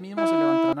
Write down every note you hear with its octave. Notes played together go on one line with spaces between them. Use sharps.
E4